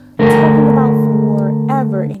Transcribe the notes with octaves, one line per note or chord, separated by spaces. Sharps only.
D3 A3 A#4